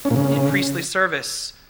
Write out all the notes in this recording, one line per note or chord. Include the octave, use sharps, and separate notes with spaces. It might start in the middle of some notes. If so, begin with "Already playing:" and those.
C#4
A#2
C#3